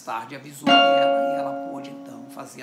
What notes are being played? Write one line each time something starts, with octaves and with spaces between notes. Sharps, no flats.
C#4 F5 F6